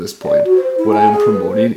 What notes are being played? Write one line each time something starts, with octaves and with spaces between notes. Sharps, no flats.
D5
F#4
C5
E4
G#5
G#4
B4
C5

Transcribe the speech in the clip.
this point. What I'm promoting